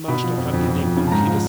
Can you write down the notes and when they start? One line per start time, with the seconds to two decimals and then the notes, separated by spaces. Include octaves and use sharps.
0.08 B2 B5
0.23 F3
0.37 F2
0.53 F2
0.68 F2
0.82 F2
0.97 C#3
1.07 A5
1.11 G#2 A#5
1.27 F3